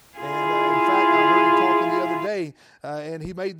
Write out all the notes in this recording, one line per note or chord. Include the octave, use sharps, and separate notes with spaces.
E4 F4 G#4